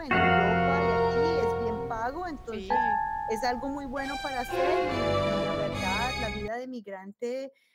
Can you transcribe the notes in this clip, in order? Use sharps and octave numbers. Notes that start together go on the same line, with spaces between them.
F2 C3 F#4 A#4 F5 F#5
G#5 A5
G5
F4 F#4 G#4 C5
G1 E3 D5
C2 G#4 D#6 C#7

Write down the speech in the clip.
en Europa y aquí es bien pago, entonces Sí, es algo muy bueno para hacer y, y la verdad, la vida de migrante